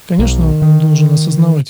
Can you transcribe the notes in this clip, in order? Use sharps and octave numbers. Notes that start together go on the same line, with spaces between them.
B1
D#3